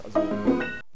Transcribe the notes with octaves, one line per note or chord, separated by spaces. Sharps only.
D#4 E4 D#5
G#2
F3 G#3 A#3 B3
F#6 A#6 E7